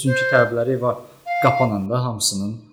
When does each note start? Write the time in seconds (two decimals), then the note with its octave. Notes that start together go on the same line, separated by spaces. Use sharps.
0.06 C5
1.26 F5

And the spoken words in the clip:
Çünki tələbələr evə qapananda hamısının